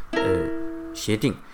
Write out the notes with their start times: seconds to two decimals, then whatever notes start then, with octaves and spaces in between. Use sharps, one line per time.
0.13 E4 A#4